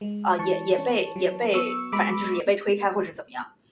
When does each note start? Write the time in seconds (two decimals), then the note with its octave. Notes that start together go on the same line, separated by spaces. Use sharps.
0.01 G#3
0.39 E3 A5 C#6
0.78 C#4
1.16 F#3
1.54 B3 C#6 E6
1.92 G#3 B5 D6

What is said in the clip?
呃也也被也被反正就是也被推开或者怎么样。